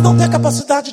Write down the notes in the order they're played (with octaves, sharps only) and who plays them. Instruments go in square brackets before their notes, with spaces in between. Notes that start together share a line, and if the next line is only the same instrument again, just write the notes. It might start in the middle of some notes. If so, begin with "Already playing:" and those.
Already playing: [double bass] A#2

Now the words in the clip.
não tem a capacidade